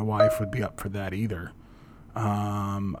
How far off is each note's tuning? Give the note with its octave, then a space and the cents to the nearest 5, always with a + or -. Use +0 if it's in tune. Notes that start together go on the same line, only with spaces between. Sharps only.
D#5 +20